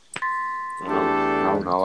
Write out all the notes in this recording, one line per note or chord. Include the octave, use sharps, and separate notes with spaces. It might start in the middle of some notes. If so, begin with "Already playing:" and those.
C6 A6 B6
E2 A3 D4 G4 A4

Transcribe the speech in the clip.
Um, I don't know.